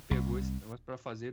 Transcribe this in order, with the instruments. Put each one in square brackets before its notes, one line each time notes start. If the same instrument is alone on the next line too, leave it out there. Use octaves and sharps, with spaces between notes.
[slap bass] C2